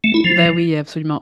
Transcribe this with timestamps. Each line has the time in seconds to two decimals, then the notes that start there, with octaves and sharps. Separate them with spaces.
0.04 A3
0.14 E4
0.24 F3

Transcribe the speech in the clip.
Bah oui, absolument.